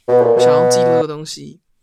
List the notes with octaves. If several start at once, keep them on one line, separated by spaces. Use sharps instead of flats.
B2
A#2
B2